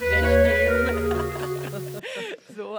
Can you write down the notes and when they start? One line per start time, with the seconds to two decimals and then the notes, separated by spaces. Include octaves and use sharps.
0.01 D#2 B4
0.24 C#5
0.45 D#2 B4
0.68 A#4
0.86 A#4
0.91 C#3 G#4
1.14 F#4
1.29 G#4
1.36 F#4